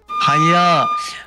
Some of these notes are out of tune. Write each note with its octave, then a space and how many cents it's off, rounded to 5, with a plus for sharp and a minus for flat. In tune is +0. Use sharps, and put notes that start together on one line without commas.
D6 +45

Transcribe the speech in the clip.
系呀。